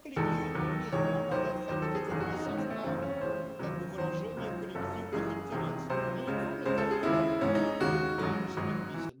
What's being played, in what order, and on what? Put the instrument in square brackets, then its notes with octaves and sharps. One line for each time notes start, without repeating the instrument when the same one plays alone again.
[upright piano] E2 D#3 G#3 A4
D#2 D#3 F#3
E1 E2 D#3 G#3 C#5
D#2 D#3 F#3 C5
D#2 D#3 F#3 C5
A4
G#4
F#1 E2 D#3 F#3 G#4
F#4
D#4
A1 G#2 D#3 G#3 C#4
C4
A3
F#1 E2 C#3 F#3 C4
C#4
A1 A2 G#3 C5
E1 D#2 C#3 F#3
E2 D#3 F#3 C5
C#2 C#3 F#3
F#1 F#2 C#3 F#3 A4
F#1 F#2 E3 G#3 G#4
E1 E2 C3 D#3
C#2 C3 F#3 C5
C#2 C#3 G#3
C#2 C#3 G#3 C5
A4
G#4
D#2 C#3 G#3 E4
A1 G#2 E3 G#3 C#4
D#4
D#2 C#3 G#3 F#4
A1 G#2 F#3
G#1 G#2 F#3
E3